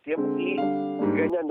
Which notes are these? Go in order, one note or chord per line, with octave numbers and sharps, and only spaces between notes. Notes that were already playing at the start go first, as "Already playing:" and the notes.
D3 G#3 C4
D3 G3 D4 F5
G#2 G3 A#3 D4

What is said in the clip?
tempo e, ganhando